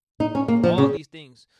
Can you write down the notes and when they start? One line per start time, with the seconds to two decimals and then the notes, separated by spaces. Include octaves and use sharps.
0.20 D#4
0.35 C#4
0.48 A#3
0.63 F3
0.78 C#3